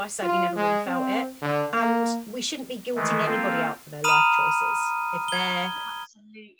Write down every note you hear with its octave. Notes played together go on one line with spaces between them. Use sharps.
F4
G#3
C4
D3
A#3
D#3 E3 G#3 A3
A#3 C4 F4 A4
A#5 B5 D#6 F6 D#7
G#6 G7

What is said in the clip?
I certainly never really felt it. And we shouldn't be guilting anybody out for their life choices. If they're, Absolutely.